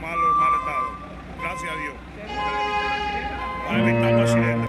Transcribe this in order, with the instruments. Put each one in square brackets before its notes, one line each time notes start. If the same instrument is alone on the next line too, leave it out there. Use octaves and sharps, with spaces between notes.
[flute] D6
[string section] G#4
A#2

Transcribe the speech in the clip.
malo, mal estado. Gracias a Dios. Para evitar los accidentes,